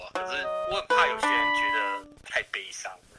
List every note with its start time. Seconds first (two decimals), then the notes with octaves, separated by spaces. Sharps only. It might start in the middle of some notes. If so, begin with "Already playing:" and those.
0.15 F#3
0.44 D#5
0.90 A3 B4
1.23 D4 B5